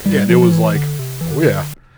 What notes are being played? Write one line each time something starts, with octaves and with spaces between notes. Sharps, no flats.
G3
F3
F3
E3
D3
C3
E3
D3